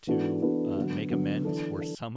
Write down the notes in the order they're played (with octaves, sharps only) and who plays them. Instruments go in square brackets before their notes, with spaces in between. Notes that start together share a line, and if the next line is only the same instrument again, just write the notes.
[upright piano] E3 B3 D4 F#4 A4
E3 B3 D4 F#4 A4
D3 F#3 B3 F#4
D3 F#3 B3 F#4
E3 D4 A4
A4